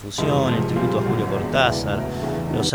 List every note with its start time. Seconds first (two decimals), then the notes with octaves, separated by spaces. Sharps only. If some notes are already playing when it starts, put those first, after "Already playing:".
0.18 F2 C3 E3 G#3 C4
0.47 C#2 C3 F3
0.76 A#2 G3 C4 F4 G#4
1.04 G1 F#2 D3 F#3
1.34 E2 B2 G#3
1.63 E1 D2 C#3 E3 G#3
1.92 A#1 A2 F#3 B3
2.20 E2 C#3 E3 A3 D4
2.51 D#3 G3 B3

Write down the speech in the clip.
Fusión, el tributo a Julio Cortázar, los